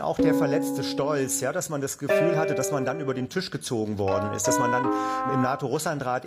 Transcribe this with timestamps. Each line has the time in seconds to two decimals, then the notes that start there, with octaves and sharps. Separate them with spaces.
0.19 C#4 B4
2.09 G4 D5 D#5
4.08 C#4 D#5 G#5
4.45 D4 B4 D#5
4.84 C4 D#4 G#4